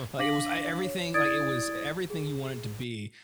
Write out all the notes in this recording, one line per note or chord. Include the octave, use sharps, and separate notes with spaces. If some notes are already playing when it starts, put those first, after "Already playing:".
D4 F5 D6 A#6 B6 F#7
C#5
E4 D5 D#6 G#6 A6 D7
G#4